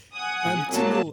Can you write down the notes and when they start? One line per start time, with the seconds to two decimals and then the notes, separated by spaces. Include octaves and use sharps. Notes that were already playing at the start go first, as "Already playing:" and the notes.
0.14 F#5 G#5 D#6
0.71 C2 F#3 A#3 A5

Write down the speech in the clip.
un petit mot.